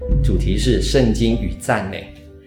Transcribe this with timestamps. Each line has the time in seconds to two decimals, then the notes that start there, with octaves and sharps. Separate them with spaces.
0.09 G#1 C#3